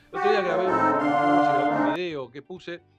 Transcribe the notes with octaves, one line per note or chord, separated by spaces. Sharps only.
F#4 G4
F#3 A3 F4
A2 G#3 C4 D#4 A4
D3 D4 F5 C6
G#3 A3 C4 D4 D#4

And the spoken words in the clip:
El otro día grabé un, no me acuerdo si grabé un video que puse,